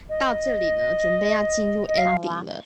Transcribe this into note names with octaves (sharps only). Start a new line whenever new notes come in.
D#5
D#5
F5